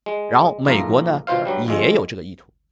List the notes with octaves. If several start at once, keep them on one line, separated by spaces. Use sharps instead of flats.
G#3
A#1 G#2 A3 F4 A#4
G1 B2 F4 C5 F5
G2 F#3 G3
G1 F2 G#3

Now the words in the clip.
然后美国呢也有这个意图。